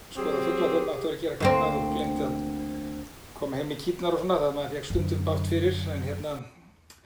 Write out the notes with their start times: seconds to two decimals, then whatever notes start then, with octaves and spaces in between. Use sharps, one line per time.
0.17 F#3 C4 G4 G#4
1.40 D2 A#3 C4
4.90 F#2 D3